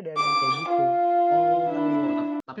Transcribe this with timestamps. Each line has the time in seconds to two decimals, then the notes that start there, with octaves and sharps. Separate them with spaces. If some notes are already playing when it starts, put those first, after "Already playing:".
0.17 D6
0.70 F4
1.68 D4 E4